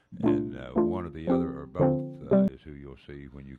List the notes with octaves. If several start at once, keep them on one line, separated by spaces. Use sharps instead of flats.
A#2 A3 D4 F4
E3 A3 D4 F4
F3 C4 G4
D3 F3 C4
C3 G3